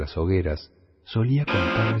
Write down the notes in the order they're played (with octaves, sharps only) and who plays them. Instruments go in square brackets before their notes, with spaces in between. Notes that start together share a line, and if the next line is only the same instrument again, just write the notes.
[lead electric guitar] A2 F3 [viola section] C4 C#4 C5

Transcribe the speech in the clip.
las hogueras, solía contarle